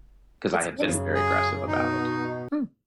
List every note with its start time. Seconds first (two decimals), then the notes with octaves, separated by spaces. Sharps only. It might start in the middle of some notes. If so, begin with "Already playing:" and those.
0.80 F#2 C#3
1.14 G#4
1.67 B2 D#4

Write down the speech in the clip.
Because I It's had been very aggressive about it. Hmm.